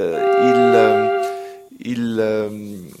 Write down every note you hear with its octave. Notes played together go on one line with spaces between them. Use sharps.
G4 F5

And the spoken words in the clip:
il euh,